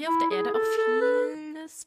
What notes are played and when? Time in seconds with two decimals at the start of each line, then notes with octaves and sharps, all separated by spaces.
0.07 E4
0.31 G#4
0.54 A4
0.77 A4
1.01 B4